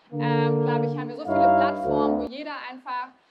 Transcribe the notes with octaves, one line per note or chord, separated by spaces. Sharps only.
D3 A#3
G2 D#4 E4 C#5 F5
D2